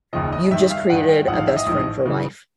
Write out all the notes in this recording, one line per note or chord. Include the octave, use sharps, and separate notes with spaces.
F1 D#2 C#3 F3 D#5
D#5
G2 D#3 G3 E5
E5
F5
G2 D#3 G3 F#5
G5
A1 G#2 F3 F#5
F5
E5
D#5
A1 G#2 F3
C#3 E3